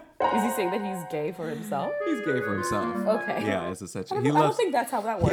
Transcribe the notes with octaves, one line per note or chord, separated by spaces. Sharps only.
C5 F#5 G#5 A#5
D5
G#4
B4
C#5
F4
A#3
G3
G#5
G4
E5
F4